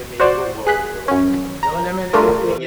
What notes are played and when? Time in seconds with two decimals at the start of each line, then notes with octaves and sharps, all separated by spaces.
0.19 F#4 C5 D5
0.67 G#4 F#6 B6
1.08 F#2 C#4
1.63 A#5
2.13 A3 D4 F4 A#4